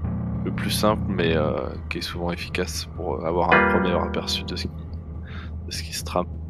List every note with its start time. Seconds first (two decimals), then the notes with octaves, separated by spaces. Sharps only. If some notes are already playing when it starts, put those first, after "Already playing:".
0.04 A#2 F3 G#3
3.52 G3 A#3 F4 B4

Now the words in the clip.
Le plus simple, mais qui est souvent efficace pour avoir un premier aperçu de ce qui, de ce qui se trame.